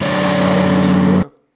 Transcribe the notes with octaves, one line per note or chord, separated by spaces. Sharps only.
F#2 D3 C#5 D5